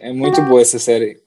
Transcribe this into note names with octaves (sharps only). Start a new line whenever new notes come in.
F#4
G4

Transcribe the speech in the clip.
É muito boa essa série.